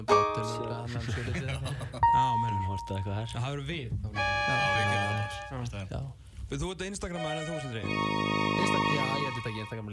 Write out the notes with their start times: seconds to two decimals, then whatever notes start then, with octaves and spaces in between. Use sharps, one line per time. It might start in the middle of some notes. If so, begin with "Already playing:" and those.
0.08 D#4 G#4 C#6 D6
2.03 A#5
4.15 D5 G#5
7.15 D#5 F#5
7.83 G#1 A#5 C#6 D#6